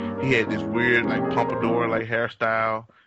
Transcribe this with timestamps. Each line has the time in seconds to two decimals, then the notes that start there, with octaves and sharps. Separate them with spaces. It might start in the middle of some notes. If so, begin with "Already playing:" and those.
Already playing: G2 G3 A#3 C#4
0.18 A#4
0.47 E2 E3 G#3 C#4
0.75 A#4
1.03 F2 C3 G3 A#3 C#4
1.11 G4
1.24 G#4
1.37 A#4
1.48 C5
1.61 F2 E3 A#3 C#5